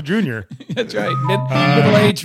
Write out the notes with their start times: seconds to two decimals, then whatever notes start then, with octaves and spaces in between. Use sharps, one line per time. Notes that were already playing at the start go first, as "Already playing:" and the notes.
1.06 C3 D#6
1.24 D#5 A5 B5
1.55 C#3 F3 F#3 D4
1.85 A#2 G3